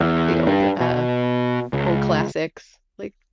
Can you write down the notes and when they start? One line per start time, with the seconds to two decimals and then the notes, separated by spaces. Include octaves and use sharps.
0.01 E2
0.47 G2
0.80 B2
1.73 C#2